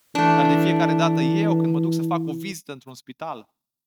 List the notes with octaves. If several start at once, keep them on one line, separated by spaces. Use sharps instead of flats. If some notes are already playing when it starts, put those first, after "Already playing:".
E3 A3 D4